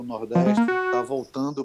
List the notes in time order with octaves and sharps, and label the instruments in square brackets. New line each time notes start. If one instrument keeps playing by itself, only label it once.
[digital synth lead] F3
G#3
A#3
F#4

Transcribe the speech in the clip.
o Nordeste, está voltando